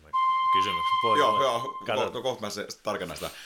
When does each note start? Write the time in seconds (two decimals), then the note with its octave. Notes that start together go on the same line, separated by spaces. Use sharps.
0.13 C6